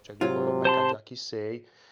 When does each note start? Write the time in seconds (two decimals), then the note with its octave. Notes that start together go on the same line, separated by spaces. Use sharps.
0.21 C3 F#3 F4
0.65 C5 A5 C6